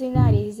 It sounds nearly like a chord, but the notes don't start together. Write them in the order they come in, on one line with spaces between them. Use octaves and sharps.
D3 A#2 F#2